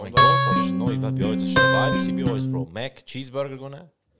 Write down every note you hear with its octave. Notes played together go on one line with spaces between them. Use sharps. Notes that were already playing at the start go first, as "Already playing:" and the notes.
C3 C#5
F#3 C4
C3
F#3 C4
C3 C5
F#3 C4
C3